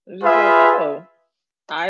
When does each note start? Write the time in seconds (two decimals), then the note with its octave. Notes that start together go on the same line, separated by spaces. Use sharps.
0.23 F4 G#4 B4 E5